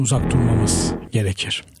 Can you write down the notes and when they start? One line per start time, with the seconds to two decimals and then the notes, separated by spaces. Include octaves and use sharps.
0.17 F1 E2